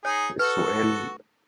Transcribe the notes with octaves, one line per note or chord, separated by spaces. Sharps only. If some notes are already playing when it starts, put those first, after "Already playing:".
D#4 G#4 C#5
F#4 A4 B4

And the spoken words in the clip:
السؤال